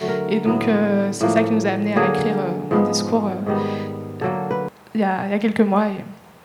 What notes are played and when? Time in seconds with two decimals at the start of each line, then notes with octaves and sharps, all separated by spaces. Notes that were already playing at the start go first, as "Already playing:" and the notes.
Already playing: D3 F#3 A3 F#4
0.08 A#4
0.45 A2 F#3 B3
1.21 A2 F3 A#3
1.96 D3 F#3 A#3 G#4
2.71 G#2 F3 G#3 B3
3.46 G#2 D#3 G3 B3
4.21 D3 F#3 A#3 A4
4.51 B4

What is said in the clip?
Et donc, c'est ça qui nous a amené à écrire un discours il y a, quelques mois